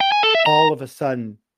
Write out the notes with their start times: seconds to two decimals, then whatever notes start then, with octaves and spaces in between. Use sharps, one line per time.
0.01 G5
0.12 G#5
0.23 A4
0.35 E5
0.46 A#5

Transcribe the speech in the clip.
All of a sudden,